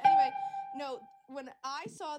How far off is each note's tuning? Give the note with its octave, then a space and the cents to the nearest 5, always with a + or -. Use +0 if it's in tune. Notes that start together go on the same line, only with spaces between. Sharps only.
G5 +10